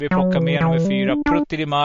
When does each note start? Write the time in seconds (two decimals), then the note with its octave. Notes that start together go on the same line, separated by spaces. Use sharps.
0.11 F#3
0.36 E3
0.61 E3
0.85 G3
1.09 D4
1.26 D4